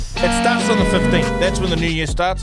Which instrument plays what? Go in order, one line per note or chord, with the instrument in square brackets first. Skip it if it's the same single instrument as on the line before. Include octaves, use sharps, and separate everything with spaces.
[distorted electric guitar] F#2 A5 [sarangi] A#3
[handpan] G#3 [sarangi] B4
[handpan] C3 A#3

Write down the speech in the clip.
It starts on the 15th. That's when the new year starts.